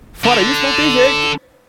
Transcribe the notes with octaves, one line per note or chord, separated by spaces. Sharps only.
D3